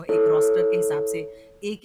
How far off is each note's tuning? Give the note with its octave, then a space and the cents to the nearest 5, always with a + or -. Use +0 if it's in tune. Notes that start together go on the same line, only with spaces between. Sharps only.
E4 -5 A4 +0 C#5 +0